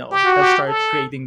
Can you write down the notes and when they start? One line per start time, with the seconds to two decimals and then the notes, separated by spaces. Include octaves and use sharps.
0.11 G4
0.25 F#4
0.39 G4
0.67 A4